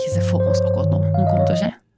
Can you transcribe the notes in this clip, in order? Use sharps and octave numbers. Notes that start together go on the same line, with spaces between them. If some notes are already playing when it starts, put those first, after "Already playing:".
Already playing: C5
G2 F3
C5
C#5
G2 D#3
F5
D#5
C#5
F3 D#5